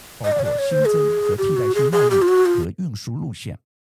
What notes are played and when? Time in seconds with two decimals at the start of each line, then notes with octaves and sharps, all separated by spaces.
0.24 D#5
0.32 D5
0.39 C#5
0.45 D5
0.59 C#5
0.72 C5
0.85 G#4
1.38 G4
1.56 F#4
1.75 G#4
1.92 G#4
2.11 G4
2.22 F4
2.28 F#4
2.46 F4